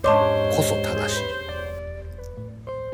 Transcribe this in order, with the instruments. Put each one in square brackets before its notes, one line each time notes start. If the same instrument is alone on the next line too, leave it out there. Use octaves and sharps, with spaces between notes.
[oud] G#2 [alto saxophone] C5 [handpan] C#5 [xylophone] A5 C6 D6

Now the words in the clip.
こそ正しい。